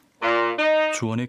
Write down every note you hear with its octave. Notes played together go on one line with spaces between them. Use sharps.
A#2
D#4